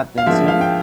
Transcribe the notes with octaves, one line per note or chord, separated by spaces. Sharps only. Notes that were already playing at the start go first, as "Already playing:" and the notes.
F5
G#2 F3 A#3 D4 E5
F5
G5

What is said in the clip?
atención.